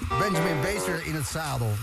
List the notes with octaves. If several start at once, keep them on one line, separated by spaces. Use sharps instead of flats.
A#3 G4
D3 E3 G3
F#2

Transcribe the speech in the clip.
Benjamin Bezer in het zadel.